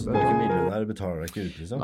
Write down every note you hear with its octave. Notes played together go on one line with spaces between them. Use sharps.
C#2 C#3 F3 G#4 G#5
A#4